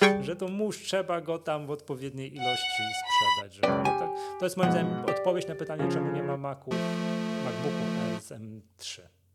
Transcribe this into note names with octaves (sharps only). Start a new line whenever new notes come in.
G3 G#4 G5 C#6 A6
F#5
B5
C#2 F#2 B4 D5 G5
G4 G#5
G#2 B2 F3 F#5
G4 D5
C#3 F3
F3 A3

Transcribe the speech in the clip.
że to mus trzeba go tam w odpowiedniej ilości sprzedać, żeby. No tak, to jest moim zdaniem odpowiedź na pytanie, czemu nie ma Maców, MacBooków R z M3.